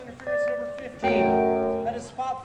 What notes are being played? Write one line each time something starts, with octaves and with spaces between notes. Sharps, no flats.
D5
F#2 A3 G5 D7